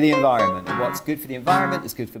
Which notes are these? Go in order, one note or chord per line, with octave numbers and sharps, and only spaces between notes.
C5
C#5
F2 C#3 F#3
C#3 G#3 C#4